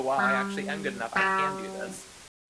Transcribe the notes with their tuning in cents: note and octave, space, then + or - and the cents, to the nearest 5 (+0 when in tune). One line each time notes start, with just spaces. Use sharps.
G3 +15
G3 -45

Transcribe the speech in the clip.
wow i actually am good enough i can do this